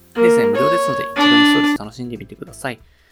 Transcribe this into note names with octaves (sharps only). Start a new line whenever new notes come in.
A#3
C#5
D4